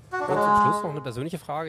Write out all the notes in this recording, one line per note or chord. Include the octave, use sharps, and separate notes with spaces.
F#4
D4
F#3
G#3